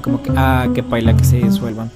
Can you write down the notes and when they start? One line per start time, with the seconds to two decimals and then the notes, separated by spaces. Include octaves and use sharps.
0.08 C#4
0.28 E2 C#3 C4
0.66 B3
1.05 F2 C3 A3
1.43 G3